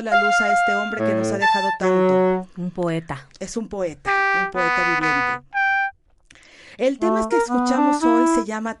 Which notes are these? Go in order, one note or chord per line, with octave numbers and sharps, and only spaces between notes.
F5
F5
A2
A5
F#3
G4
B3
B3
G5
A3
A#4
B3
D4
E4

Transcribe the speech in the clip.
la luz a este hombre que nos ha dejado tanto. Un poeta. Es un poeta, un poeta viviente. El tema que escuchamos hoy se llama